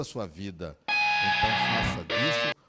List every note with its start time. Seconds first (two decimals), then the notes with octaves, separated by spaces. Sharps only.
0.89 B1 G#5
2.11 A#4 D5